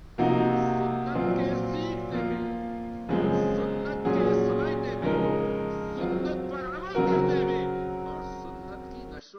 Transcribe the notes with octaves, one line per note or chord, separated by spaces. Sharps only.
C3 F3 A#3 D#4 F#4
A#2 F#3 C4 F4
F3 A#3 F4
F#2 C#3 F3 G#3 C4
A#2 F#3 C#4 G#4
F2 C#3 G#3 D#4 A#4
F#3 C4 F4
C#3 F#3 C4 F#4 A#4